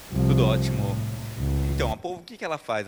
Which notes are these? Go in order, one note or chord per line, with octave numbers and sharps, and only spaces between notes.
C2 F3
A2
C#2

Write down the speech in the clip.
Tudo ótimo. Então, a Polvo, o que, que ela faz?